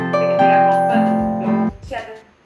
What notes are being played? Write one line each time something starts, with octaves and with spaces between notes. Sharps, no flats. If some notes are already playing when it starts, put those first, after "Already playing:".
Already playing: C3 F3 C4 A4
D5
C3 F3 C4 G5
A2 F3 A3 C4
A2 F3 A3 C4